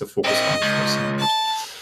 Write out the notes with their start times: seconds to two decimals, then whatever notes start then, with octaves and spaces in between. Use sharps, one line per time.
0.25 C4 A#4 D#5
0.62 C#2
1.19 A5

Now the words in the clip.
der Fokus reingeflossen. Und